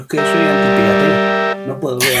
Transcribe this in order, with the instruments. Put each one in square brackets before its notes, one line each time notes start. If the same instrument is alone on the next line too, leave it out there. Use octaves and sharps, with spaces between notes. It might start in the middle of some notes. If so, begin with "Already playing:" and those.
[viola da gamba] G3 [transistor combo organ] G4 A#4 E5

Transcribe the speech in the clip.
es que soy antipirateo. No puedo ver